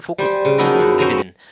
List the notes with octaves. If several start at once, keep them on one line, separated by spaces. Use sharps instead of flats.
G3 C5 G#5
C#3
F3 F#3 A#3 D#4 E4 D#5
F#2
C4 C#4 C5 G#5 A#5